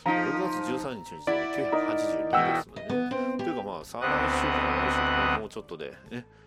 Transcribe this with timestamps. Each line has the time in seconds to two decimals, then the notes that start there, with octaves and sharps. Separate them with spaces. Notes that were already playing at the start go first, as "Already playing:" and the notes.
0.06 F3 D#4 A#5
1.27 E4 D5 F#5
1.72 D#4 A#4
2.33 E2 B2 F#5 G5 E6
2.76 D#5
2.89 B3
3.11 C4
3.39 G4
4.01 D2 B3 C4 D#5 D#6 F#6